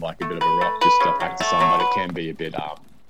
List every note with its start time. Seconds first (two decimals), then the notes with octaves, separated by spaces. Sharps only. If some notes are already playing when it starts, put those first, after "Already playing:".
0.22 A3
0.41 B4
0.61 A3
0.81 B4
1.00 C#3
1.20 F#3
1.40 A3
1.60 F#3
1.80 B4